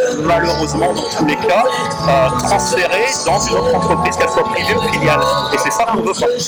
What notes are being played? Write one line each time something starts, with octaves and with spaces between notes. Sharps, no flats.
E3
D2 D3 D4 A4 E5
F#3 C#4 F#4 A4
F#3 C#4 F#4 A4
A3 C#4 G#4 C#5
E2 E3 A3 C#4 G#4 C#5
E2 E3
C#2 C#3
B1 B2
D4 F#4 A4
D4 F#4 A4
C#2 C#3 F#3 A3 C#4
B1 B2
A1 A2
F#2
E2 F#3 A3 C#4
A3 C#4 F#4
F#2 A3 C#4 F#4
G#1 G#2
G#1 G#2
D2 D3
C#2 C#3 A3 D4 G#4 B4
A3 D4 G#4 B4